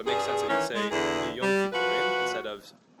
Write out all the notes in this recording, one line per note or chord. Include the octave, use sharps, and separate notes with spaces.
G2 G#4
D#3 E3 C#4
G#3
E2 D3 E4 G#4
G3
F3 F#4 B4